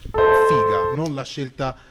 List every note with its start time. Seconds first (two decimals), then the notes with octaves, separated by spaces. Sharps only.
0.14 A4 C5